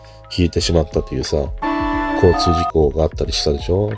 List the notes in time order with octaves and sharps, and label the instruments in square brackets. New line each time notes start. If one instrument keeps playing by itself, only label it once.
[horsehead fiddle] D4 E4 [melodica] A5 [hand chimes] C#6
[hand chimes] F5 F#5 D#6